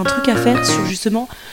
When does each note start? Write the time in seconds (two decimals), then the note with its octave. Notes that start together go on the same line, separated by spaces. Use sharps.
0.05 C#4
0.35 A#2
0.55 D#5
0.68 D#3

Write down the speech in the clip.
un truc à faire sur justement